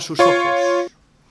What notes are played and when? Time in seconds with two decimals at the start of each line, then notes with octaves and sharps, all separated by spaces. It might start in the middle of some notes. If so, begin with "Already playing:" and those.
0.19 F4 C#5 C6 C#6